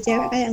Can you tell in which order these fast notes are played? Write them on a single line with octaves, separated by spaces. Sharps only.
G5 D6 C6 F5 A5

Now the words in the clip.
cewek kayak